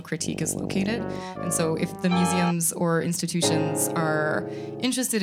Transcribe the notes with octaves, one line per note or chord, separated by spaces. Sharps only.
G1
F#3
G#1 C#5 D5 F5
G3
F#2 A#3 A4 G5 G#5
A2 C#3 F3 G#3 C4 D#4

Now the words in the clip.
critique is located. And so, if the museums or institutions are interested